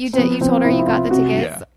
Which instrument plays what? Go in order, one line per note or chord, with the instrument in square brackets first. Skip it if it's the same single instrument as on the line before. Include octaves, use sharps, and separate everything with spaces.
[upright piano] C4
F3 B3
F3 C4
C2 E4
F4
E4
C2 F4
C3 F#4